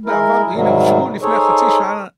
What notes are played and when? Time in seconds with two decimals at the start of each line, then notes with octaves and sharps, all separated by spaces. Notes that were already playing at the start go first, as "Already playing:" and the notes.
0.06 G#3 E4 A#4
0.53 G#2 C3 D#3 F#3 G3
1.22 D#4 G#4 A4 C5 C#5